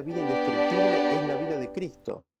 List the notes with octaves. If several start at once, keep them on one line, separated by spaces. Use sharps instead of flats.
B3 D4 G4 D5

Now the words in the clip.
vida indestructible es la vida de Cristo,